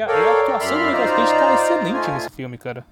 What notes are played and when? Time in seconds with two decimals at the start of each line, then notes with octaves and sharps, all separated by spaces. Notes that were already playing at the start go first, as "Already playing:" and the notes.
0.08 A4 A#4 C#5 D5 F5 G5
0.60 F#2 D5 E5 B5 C6 F6
0.92 D#4 F4 C5 D5 A#5
1.93 A3 F4 G#5